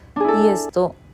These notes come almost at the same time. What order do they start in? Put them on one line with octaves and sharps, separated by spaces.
D4 G#4 E4 A4